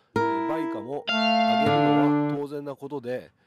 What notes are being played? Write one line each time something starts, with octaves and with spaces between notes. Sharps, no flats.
E4 A#4
A3 F5
D3 D4